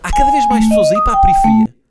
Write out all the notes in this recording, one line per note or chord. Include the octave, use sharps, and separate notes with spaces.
G#5
A3
D#5
D#6
G5
A3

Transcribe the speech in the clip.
Há cada vez mais pessoas a ir para a periferia.